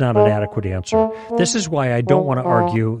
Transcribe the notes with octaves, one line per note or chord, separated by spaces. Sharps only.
G#3
A3
A#3
F#3
F3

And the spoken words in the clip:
not an adequate answer. This is why I don't want to argue